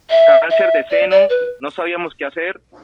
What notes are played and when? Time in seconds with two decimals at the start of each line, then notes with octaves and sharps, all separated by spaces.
0.10 E5
0.50 E5
0.90 D5
1.10 D5
1.29 B4